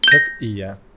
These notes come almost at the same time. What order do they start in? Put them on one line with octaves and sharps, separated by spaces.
G7 G6 A#6